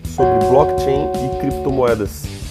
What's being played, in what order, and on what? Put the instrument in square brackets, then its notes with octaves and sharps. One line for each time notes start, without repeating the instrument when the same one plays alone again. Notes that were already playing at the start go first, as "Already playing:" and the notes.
[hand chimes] F#4 C#5 F#5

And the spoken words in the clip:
sobre blockchain e criptomoedas.